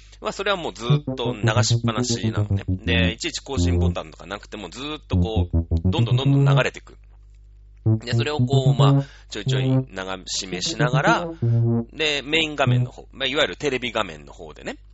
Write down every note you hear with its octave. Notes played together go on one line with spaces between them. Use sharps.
D3
C3
B2
A#2
A2
A#2
A#2
B2
A#2
A2
G#2
G2
F#2
F2
F2
F#2
F2
F2
E2
E2
F#2
A#2
B2
C#3
A2
A#2
B2
C3
C#3
C#3
C3
F3
E3
D3
D3
E3
F3
E3
A#2
B2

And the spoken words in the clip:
まあそれはもうずっと流しっぱなしなのね。で、いちいち更新ボタンとかなくてもずっとこう、どんどんどんどん流れていく。で、それをこう、まあ、ちょいちょい流し目しながら、で、メイン画面の方、まあ、いわゆるテレビ画面の方でね。